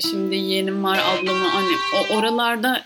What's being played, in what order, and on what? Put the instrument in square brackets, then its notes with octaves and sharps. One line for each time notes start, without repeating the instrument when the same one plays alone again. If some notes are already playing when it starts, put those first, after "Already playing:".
[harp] E4
[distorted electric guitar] D3 C5 [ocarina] D#5
[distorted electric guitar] G4 [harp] C6 F6 G6 [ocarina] C#6
[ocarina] A5